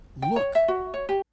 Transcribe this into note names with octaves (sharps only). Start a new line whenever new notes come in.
G5
C#5
E5
F#4
C#5
G4